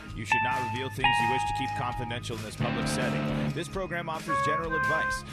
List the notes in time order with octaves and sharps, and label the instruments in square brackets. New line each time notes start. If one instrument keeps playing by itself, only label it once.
[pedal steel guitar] A5
G#5 A#5
[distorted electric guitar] D2 C4
[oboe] C#5
C5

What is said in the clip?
You should not reveal things you wish to keep confidential in this public setting. This program offers general advice.